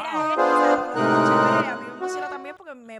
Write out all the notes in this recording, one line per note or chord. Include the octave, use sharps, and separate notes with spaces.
D#4
B3 D4 F4 G#4 C5
A2 C3 G#3 D#4 A#4 F#6
F#4